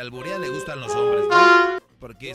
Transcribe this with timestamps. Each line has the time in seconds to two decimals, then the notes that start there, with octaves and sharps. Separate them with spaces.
0.16 C5
0.84 G#4 G#5
1.30 F4 F#4